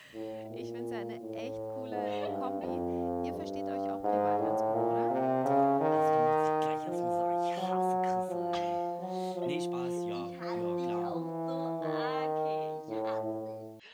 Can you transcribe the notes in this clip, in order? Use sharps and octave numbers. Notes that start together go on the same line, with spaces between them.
A2
A#2
A2
G#2
G2
F2
G2
G#2
A2
A#2
C3
C#3
D#3
F3
F#3
F3
F#3
F3
F3
E3
D#3
A2
A2